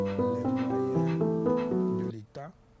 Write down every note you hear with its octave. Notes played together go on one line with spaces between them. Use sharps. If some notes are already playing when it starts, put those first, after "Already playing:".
Already playing: G2 B4
B3
C4
G4
E3
A3
B3
F#3